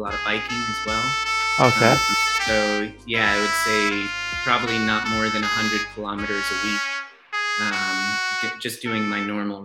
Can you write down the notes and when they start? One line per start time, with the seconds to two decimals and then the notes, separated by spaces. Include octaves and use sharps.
0.10 G#4
0.49 A4
0.87 A4
1.25 A4
1.63 A4
2.40 G4
3.15 E4
3.91 F4
4.67 F#4
5.05 A4
5.43 G#4
6.19 C#4
7.33 G#4
7.72 F#4
8.86 A4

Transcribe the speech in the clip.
lot of biking as well. Okay. Um, so yeah, I would say probably not more than 100 kilometers a week, um, d- just doing my normal